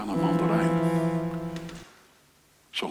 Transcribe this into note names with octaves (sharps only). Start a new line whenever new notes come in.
E3 F3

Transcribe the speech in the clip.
aan een mandarijn. Zo'n